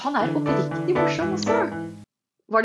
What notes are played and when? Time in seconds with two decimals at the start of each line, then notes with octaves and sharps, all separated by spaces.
0.20 D3 E3
0.46 B3 E4 A4 D5
0.71 E3
0.95 B3 E4 A4 D5
1.20 G#2 E3
1.46 B3 E4 A4 D5
1.72 E3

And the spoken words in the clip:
Han er oppriktig morsom også. Var